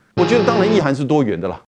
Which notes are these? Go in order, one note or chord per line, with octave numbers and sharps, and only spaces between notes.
F3 G#4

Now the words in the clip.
我觉得当然意涵是多元的了。